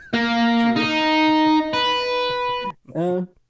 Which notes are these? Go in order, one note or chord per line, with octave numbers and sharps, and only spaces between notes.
A#3
D#4
B4